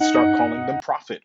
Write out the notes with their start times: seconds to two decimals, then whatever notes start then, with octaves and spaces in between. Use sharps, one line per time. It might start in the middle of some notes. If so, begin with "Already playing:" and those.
Already playing: D#4 F#5
0.15 D#4